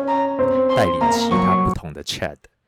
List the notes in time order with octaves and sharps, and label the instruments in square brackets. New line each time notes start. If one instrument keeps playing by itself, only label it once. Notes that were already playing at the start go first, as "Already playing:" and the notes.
Already playing: [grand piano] C#4
[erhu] A#5
[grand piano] C4
[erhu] C6
[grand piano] A#3 [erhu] A#5
[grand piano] F#3 [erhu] C#6